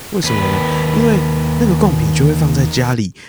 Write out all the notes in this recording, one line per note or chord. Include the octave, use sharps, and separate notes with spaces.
D#2 B4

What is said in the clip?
为什么呢？因为那个贡品就会放在家里